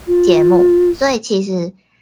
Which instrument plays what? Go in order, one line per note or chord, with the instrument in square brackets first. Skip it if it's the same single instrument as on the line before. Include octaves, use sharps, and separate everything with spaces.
[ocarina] F4